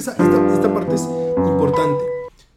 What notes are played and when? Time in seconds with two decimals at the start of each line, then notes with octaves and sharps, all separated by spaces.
0.19 G2 F3 D4 F4
0.88 E3 B3 B4
1.37 F#2
1.73 B5